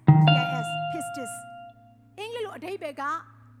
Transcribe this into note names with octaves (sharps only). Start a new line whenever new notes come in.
D#3
F5